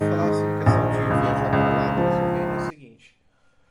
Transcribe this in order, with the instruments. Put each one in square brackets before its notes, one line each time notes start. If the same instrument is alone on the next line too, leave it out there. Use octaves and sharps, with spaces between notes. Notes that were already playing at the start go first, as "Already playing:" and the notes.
Already playing: [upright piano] G#2 D#3 D#4
G#2
A#1
C#2
C#2
F3